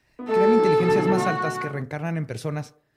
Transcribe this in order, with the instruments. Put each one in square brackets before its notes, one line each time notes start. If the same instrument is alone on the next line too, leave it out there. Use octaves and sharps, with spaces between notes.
[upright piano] B3
[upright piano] A3 [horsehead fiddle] A4
[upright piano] F#3
E3
B2
D3
E3
F#3
[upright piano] A3 [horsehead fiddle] F#4